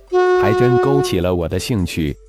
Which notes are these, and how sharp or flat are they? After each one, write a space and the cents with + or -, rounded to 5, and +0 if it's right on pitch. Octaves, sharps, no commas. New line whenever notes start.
F#4 -25